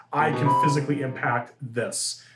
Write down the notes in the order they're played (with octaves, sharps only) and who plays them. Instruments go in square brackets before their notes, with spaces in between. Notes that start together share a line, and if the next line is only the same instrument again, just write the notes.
[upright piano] A#2
B2
[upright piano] C3 [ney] B5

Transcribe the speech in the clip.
I can physically impact this.